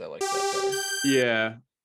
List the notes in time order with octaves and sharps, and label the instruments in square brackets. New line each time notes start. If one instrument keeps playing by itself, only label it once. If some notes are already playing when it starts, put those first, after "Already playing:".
[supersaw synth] G4
G6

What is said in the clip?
I like that better. Yeah.